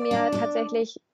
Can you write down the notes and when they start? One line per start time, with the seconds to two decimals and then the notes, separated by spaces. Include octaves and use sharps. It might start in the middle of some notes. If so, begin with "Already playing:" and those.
Already playing: D5
0.11 D4
0.32 D4